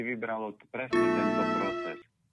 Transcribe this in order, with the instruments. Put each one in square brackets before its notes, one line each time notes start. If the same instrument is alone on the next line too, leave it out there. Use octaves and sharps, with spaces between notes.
[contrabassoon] B1 [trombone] A3 [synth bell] F4 A6 [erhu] E5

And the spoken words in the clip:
vybralo presne tento proces.